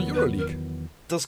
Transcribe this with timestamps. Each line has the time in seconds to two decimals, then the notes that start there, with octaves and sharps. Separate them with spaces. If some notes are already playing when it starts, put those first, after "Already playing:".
Already playing: E2 D#3 F#3 B3
0.14 B4
0.38 A#4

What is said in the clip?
zur Euroleague das